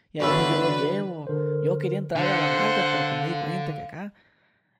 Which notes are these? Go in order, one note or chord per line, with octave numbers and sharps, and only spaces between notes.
G1 D3 E3 C#4 D4 F#4 B4 E5
D3 A#4 C5
D3 D4 C5 F5 F#5